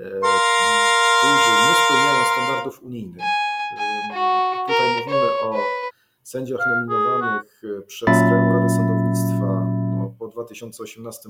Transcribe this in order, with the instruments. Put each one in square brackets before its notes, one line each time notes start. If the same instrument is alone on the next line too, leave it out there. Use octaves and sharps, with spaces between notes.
[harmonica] A#4 F5 C6
[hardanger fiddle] G#5
G#5
F#4
A#4
C#5
B4
[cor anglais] F5
G#4
F#4
[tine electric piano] A#2 F#3 C#4 E5 B5 A6